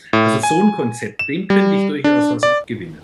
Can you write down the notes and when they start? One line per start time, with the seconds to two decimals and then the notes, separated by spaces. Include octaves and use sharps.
0.13 A2
0.43 G#5
1.19 E7
1.50 G3
2.04 D4
2.43 D5